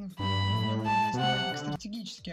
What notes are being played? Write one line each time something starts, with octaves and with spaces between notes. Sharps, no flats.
G2 B5
A2
A5
B2
C3 F#5
D3